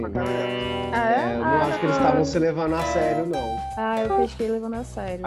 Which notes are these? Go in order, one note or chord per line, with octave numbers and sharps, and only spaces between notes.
G2 B2 G3
F2 G#3
C#4
A#2 E4 F4
G5
C#4 F5
G4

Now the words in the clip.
com a cara delas. Ah, é? É, eu não Ah, acho que eles estavam se levando a sério, não. Ah, eu pesquei levando a sério.